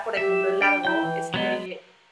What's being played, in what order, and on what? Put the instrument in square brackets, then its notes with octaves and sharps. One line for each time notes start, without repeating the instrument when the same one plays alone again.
[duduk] G4 [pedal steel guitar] E5
[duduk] D4 [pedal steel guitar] G5
[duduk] E4 [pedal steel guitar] G5 G6
[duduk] E3
[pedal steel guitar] F#3 B3 D#5 [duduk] G#3